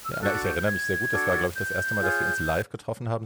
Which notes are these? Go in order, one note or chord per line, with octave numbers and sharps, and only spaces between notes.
E6
F6
D4 F#4 A4 F#6
G6
G#6
D4 F#4 A4
G6
F4 G#4 C#5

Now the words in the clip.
Ja, ja ich erinnere mich sehr gut, das war, glaube ich, das erste Mal, dass wir uns live getroffen haben.